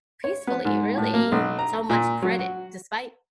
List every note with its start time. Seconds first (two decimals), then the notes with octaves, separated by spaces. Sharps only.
0.24 C#5
0.47 B3
0.65 G#2
0.97 A2
1.14 A#3
1.32 B1
1.59 A#5
1.90 A#2
2.22 F#3
2.39 F#4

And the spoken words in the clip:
peacefully really so much credit despite